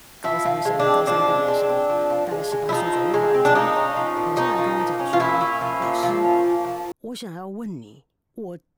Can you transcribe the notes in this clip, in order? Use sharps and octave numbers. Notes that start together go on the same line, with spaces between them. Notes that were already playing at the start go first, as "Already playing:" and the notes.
F3 E4
F3
G#3
D4
C4
F3 D4
G#3
C4
C4
F3
F3
G#3
G#3
E4
F3 D#4
C4
G#3
C4
D4
A#3 D#4
C#4
F3
A#2
C#4 D#4
F3
A#3
C#4
F4
A#2 E4
C#4
F3
A#2
F3
C#4
A#3
F3